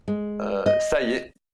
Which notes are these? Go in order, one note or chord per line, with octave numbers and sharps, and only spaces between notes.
G#3
D#5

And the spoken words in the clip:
euh, ça y est,